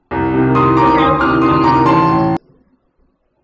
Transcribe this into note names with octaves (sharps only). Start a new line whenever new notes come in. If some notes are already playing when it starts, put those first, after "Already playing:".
C2
C3 D#3
C2 C6 D#6
C3 D#3 A#5 D6
D2 C6 D#6
C3 D#3 D6 F6
D2 C6 D#6
C3 D#3 A#5 D6
A1 A5 C6
A2